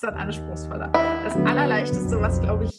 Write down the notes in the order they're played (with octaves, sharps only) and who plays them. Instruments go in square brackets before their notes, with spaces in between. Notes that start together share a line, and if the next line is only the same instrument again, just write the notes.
[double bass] D#2
[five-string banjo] E4
[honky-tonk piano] D3 F#3 [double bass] B3
[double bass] B1 F2